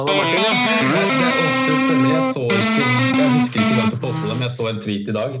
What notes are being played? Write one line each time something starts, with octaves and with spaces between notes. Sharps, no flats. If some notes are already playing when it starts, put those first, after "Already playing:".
G3
E3
A3
B3
A3
C3
G3
C4
B3
C4
G3
A3
B3
C4
C4
B3
A3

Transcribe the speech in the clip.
Og Martin, ja. Ja, det, å, det stemmer. Jeg, så ikke, jeg husker ikke hvem som postet det, men jeg så en tweet i dag.